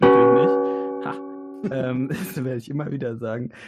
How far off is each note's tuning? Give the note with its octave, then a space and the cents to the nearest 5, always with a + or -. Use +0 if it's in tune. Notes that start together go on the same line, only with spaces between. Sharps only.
C#4 +10 F#4 +45 B4 -25